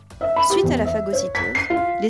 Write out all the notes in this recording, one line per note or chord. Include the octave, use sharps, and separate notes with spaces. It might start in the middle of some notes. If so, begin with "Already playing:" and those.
E5
B5
G4
E2
E5
C#5
B6
C7
F4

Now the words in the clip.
Suite à la phagocytose, les